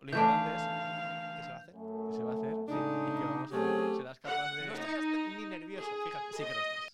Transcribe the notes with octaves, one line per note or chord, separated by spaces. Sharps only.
E3 A3 D4 F5 G6
F#2 A3
A2 C#3 G#3 D4 D#4
F#3 A3 C4 C#4 G4 G#4
F#5
D#4
G#4
D#5